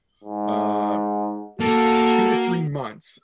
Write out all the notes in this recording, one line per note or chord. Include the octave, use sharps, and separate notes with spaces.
G#2
A#3 F#4 A4